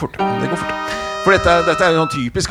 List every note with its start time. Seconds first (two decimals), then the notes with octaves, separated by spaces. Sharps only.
0.19 G3 D#4 D#5 G5
1.38 E6